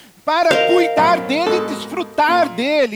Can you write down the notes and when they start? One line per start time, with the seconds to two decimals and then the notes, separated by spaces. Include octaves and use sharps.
0.51 A#4 C5 D#5 F5
0.98 B1 F#2 A2
1.46 G#2 B2 G#3 A4
2.29 A#2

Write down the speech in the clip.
para cuidar dele e desfrutar dele.